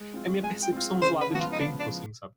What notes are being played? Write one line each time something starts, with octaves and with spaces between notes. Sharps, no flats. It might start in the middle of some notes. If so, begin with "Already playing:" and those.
Already playing: G#3
C4 F4
G#3 G#5
G5
C4 F4
C#3 C5
B4
F3 G#3 B3 F#4
F4
D#4
C#3 D4
D4
F3